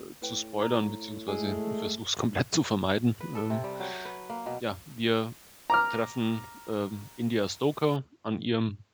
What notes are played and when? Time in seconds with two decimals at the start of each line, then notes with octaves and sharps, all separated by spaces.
0.22 A2 B4 G5
0.59 C5 C#5 A#5
1.28 G#3 A3 E4 G#5
3.20 B4
3.35 A4
3.50 C3
3.64 G3
3.80 F#3
4.05 B4
4.30 A#3
4.46 B2
5.70 A#5 D6 F6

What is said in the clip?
zu spoilern, beziehungsweise ich versuche es komplett zu vermeiden. Ähm, ja, wir treffen ähm, India Stoker an ihrem